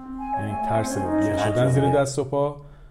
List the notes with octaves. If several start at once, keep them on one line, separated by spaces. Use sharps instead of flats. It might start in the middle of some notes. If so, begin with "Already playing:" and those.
Already playing: C4
G#5
C#5
A3 G#5
A3
C4 C5
C#4 C#5
D#4 D#5
C#4
G#5